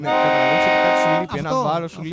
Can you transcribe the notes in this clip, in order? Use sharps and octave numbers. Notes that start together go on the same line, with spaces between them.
C4 D#4 F#5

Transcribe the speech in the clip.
ναι, καταλαβαίνεις ότι κάτι σου λείπει. Αυτό, ένα βάρος σου αυτό.